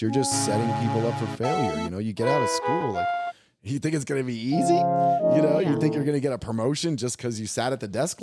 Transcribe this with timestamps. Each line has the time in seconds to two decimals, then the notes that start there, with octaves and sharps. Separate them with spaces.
0.06 C#4
0.31 A2 C#3
1.43 A4 E5 F#5
1.73 A3
2.19 E4 B4
2.61 G#4 B4
2.94 F5
4.53 C#3 F3 F5
5.19 F3 A3 C#4 D#4 G4 D#5
5.64 A#2 D#3 E4 A4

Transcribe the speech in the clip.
You're just setting people up for failure. You know, you get out of school, like, you think it's going to be easy? You know, Yeah. you think you're going to get a promotion just because you sat at the desk